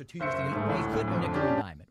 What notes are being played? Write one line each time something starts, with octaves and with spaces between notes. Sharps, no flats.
F#1 C5 E5 C#7
G#2 A3
D2 A2
F2 D3 F3
C#4 D4 G4